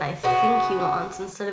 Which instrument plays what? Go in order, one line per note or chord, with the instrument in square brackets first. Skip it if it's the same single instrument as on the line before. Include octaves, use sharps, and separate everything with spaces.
[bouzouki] C#3 B3 F#4